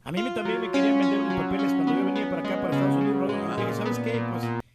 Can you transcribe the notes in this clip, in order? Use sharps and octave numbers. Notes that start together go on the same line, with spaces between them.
F4
F#3
C#4
C#4
F#3
C#4
B3
B3
G#3
C#3
C#3
G#3
A#2
B3
A#2
A#2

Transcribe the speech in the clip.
A mí me, también me querían vender unos papeles cuando yo venía para acá, para Estados Unidos, Raúl, pero Ajá. les dije, ¿sabes qué? Pues